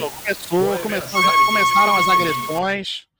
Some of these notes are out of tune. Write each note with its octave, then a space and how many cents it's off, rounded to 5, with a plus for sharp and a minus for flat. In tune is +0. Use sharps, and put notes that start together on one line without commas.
C#6 -20